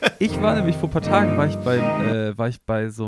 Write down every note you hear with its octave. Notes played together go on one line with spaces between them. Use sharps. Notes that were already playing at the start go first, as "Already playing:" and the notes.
F2 C3 D#3
G2 D3 F3 A#3 D#4
C3 D#3 G#3 D#4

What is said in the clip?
ich war nämlich vor ein paar Tagen, war ich beim, äh, war ich bei so